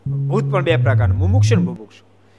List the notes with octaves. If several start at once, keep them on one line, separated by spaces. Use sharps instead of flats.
C#3
B2
A2
F#2
F#2
G#2
A2
F3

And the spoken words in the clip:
ભૂત પણ બે પ્રકારના, મુમુક્ષ ને ભુભુક્ષુ.